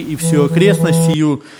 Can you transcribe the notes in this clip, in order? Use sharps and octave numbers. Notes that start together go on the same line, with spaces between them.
E3
E3
E3
E3